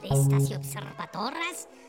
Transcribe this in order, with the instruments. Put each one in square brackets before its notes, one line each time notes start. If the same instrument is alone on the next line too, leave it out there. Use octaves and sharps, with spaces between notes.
[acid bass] C#3